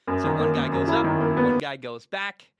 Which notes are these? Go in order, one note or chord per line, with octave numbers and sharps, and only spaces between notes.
F#2
D#3
A#3
A#3
F#2
E4
D#3
A#3
B3